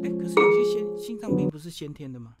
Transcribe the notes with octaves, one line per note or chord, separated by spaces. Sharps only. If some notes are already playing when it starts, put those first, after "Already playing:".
Already playing: F3 G#3 C#4
G#4
D3 F#3 B3